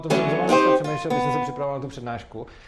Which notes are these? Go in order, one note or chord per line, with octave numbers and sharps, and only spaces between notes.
D3 E3 F#3 A3 B3 C#4
C4 D#4 G4 C5
F4
B3